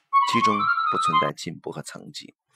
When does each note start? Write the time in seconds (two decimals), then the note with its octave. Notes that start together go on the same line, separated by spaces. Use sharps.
0.12 C#6
0.21 B5
0.31 C6
0.40 C#6
0.49 D6
0.59 E6
0.67 F6
0.76 E6
0.85 D#6
0.94 E6
1.03 D#6
1.12 C6